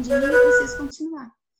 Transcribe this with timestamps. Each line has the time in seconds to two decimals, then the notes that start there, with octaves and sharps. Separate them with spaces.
0.10 C#5
0.21 C#5
0.32 B4